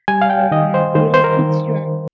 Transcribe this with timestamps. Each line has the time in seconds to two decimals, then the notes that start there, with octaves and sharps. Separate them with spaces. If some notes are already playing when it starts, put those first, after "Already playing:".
0.08 G3 G#5
0.21 F5
0.30 G5
0.51 D#3 D#5
0.74 C5
0.95 D#3 C5
1.14 C5
1.24 A#4
1.39 D#3